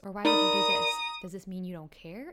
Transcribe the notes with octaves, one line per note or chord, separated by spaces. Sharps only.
D#4 A#4 D5 A#5 B5 D#6